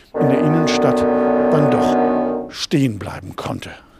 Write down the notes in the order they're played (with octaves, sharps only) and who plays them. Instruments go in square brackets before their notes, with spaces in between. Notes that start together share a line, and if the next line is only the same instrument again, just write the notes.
[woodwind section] F#2 D3 D#3 B3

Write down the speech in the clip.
in der Innenstadt, dann doch stehen bleiben konnte.